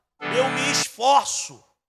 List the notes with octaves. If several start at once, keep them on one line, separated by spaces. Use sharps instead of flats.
C3 E3 G3 B3 D4 A4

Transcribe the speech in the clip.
eu me esforço,